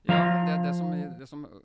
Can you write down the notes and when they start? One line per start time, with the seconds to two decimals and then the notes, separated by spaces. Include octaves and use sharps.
0.09 F3 F5 A#5